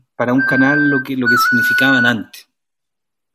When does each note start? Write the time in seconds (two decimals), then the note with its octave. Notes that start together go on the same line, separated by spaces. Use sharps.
0.38 G6
1.26 F#6
1.36 E6
1.45 F#6